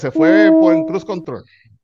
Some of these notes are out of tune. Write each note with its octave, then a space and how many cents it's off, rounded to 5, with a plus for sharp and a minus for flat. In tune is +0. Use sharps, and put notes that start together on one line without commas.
E4 -45